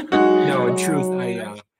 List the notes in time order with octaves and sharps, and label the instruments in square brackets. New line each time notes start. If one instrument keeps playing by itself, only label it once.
[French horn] F#3 [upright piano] G#3 D#4 F#4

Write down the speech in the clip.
no, in truth, I uh,